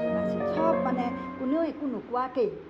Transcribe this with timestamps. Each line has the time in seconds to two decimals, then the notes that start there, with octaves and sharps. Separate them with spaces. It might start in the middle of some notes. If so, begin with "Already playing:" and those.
Already playing: A#3 D#5
0.09 F#2
0.24 C#3
0.40 F#3 D5
0.56 A#3 C#5
0.72 F#2 C5
0.88 C4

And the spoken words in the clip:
জনাইছিল। চব মানে কোনেও একো নোকোৱাকেই